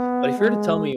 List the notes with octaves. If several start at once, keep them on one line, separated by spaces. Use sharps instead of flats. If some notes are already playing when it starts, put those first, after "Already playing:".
Already playing: B3
G#3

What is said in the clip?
But if you're to tell me